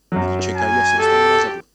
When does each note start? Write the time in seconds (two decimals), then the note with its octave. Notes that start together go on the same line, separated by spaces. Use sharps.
0.12 F#2 F#3
0.56 G#5
0.99 G4 A4